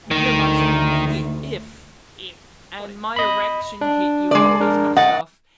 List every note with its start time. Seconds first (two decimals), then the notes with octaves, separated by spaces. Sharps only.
0.11 D2 D#3
3.16 D#5 B5
3.81 D4
4.31 G#3 D5
4.60 D4 A#4
4.97 D#5 F#5 A6